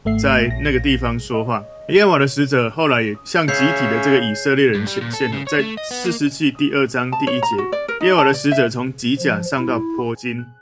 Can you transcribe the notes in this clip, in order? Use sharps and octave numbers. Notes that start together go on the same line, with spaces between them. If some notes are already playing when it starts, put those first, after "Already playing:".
G#1 A3 E5 C7
A#1 A#6
D#5
C#3 C#4 G#4 C#5 E5 G6 C7
G2
G3
A#2
A4
C#3
C#5
A3
D#5
B3
A#3
A5
C#5
A#5
F#4
D5
A#4
D#4
A5
D5
E5
F3
E4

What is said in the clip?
在那个地方说话。耶和华的使者后来也向集体的这个以色列人显现哦，在四十记第二章第一节，耶和华的使者从吉甲上到坡金，